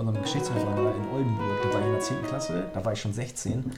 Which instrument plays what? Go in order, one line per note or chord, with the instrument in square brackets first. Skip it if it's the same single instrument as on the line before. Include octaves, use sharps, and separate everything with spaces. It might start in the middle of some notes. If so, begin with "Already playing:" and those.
[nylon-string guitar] C#4 [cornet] B4
[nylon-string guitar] D#3
F#3
F#3
D#4
D#4
F#4
E4
[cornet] A#4
[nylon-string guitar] A#3 [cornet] B4
[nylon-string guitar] G#3
F#4
D#4
[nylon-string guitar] F#4 [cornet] C#5
[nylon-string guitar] E4
[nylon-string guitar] D#4 [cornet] D#5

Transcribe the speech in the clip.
unserem Geschichtsreferendar in Oldenburg. Da war ich in der 10. Klasse, da war ich schon 16.